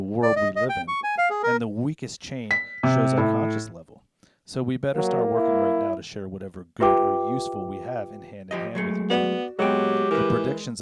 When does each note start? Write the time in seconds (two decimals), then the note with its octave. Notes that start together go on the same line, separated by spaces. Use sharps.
0.23 D5
0.36 D#5
0.56 D#5
0.69 G5
0.88 C#6
1.04 G#5
1.18 F5
1.30 G#4
1.43 A#4
2.51 B6
2.83 C3
3.18 A2
4.96 F#3 A#3
5.35 E4
6.80 F4 G4 B4 E5 G5 D6
8.51 F3 G4 D#5
8.75 F#3 G#3 A3
9.10 B3 F#4 D5
9.59 A#2 F#3 G#3 B3 G4 G5
10.11 E3 A#4 B4